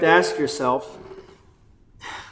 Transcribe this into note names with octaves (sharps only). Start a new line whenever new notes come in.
A4